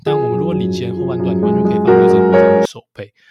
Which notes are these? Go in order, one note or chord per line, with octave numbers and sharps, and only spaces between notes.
F3 G#4
F#2
F#2
F#2
F3
F#2
G#3
G#3
F#2 F#4 A#4
G#3
G#3 A#4 C#5